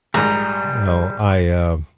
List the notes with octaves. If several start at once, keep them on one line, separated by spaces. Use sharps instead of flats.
A#1 G#2 G3 A#5